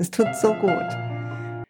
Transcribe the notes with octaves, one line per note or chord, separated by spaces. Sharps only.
E5
C3 F5
F3 E5
C3 F5
A#2
D4
F4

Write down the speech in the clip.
Es tut so gut.